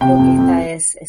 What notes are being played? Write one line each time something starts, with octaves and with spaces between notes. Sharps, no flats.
C3 G5
F2
F2